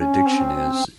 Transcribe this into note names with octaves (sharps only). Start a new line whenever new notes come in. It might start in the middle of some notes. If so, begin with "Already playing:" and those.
Already playing: C#4
C4